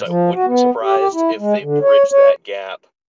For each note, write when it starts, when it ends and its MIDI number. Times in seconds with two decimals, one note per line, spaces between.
0.07 0.30 53
0.35 0.46 66
0.47 0.70 59
0.83 0.96 67
0.97 1.08 67
1.14 1.31 64
1.39 1.54 56
1.63 1.79 50
1.82 2.03 73
2.12 2.29 73